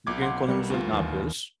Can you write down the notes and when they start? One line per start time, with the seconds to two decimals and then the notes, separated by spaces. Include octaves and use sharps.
0.07 B1 D6 G#6
0.22 F#5 C6
0.49 G3 B3 A#4 C#6
0.70 D2 F4
0.91 D#2 E3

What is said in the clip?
Bugün konumuzu ne yapıyoruz?